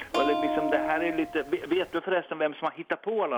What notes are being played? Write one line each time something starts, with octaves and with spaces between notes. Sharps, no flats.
D#4 F4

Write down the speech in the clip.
eller liksom, det här är lite, vet du förresten vem som har hittat på alla